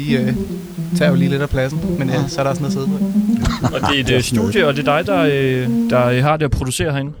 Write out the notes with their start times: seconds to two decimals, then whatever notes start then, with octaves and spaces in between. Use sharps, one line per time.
0.09 A#3
0.22 G#3
0.36 G3
0.49 F3
0.77 E3
0.92 F3
1.06 F3
1.75 E3
1.83 G3
1.89 F3
2.03 F3
2.17 F3
2.31 E3
2.50 F3
2.68 G3
2.86 G3
3.00 G3
3.14 G#3
3.28 A#3
3.42 E3
3.61 E3
3.79 C#3
4.53 A#3
4.81 C4
5.09 C#4
5.65 A#3